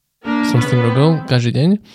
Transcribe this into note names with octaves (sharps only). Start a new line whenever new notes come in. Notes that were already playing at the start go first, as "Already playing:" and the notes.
A#3 D4 A#4
B3 C#4 B4
C4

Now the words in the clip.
som s tým robil každý deň,